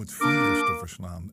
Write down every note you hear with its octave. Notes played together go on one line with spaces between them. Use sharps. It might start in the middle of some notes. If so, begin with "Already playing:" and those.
A#3 D4 A#4 D6